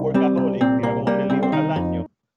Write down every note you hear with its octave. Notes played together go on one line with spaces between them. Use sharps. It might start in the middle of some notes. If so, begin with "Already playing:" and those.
Already playing: C2
G3 C4
C2
A#2 C4
C2 A#3
G3 A#3
C2 C4
C4
D#3 D#4
F2